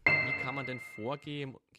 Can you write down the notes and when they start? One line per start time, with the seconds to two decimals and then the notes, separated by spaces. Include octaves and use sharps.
0.06 C7 E7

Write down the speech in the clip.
Wie kann man denn vorgehen,